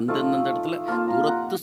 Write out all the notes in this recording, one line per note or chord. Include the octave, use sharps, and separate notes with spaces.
F3 A3 D#4 F5 A5
A#3 F4 F5 A5
A#5
F#5 A#5